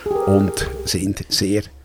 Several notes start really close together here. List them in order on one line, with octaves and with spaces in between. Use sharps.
G#4 G4 A#4